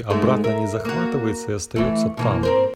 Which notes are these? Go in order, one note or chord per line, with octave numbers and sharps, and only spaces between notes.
G#2 G#3 A3
A#4 E5
A#3 F#4
E3 A3
B2 E3 A#3
C4 A#4 C5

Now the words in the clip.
обратно не захватывается и остается там.